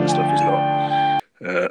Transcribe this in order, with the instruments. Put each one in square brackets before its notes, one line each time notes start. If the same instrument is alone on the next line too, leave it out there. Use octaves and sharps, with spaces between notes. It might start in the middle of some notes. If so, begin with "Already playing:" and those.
Already playing: [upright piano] D3 F3 A3 D4
[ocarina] G#5
G5
G#5
G5
G5